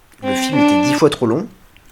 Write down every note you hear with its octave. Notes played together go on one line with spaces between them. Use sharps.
C4
D4